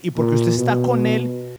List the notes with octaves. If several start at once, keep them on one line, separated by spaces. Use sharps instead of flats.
A#2
B2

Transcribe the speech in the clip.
Y porque usted está con Él,